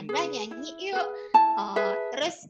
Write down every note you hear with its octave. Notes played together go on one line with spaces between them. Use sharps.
G#4 B4
E4
G#4 B4
E4 A5
G#4 B4 E5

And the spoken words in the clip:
nah nyanyi yuk, uh, terus